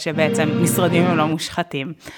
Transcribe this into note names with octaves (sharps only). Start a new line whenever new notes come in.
A2 C3 G3 A#3 A#4